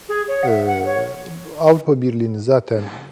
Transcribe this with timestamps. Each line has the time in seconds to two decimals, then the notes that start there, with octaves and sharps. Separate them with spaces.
0.08 G#4
0.28 C#5
0.42 F#5
0.47 E5
0.66 F#5
0.85 C#5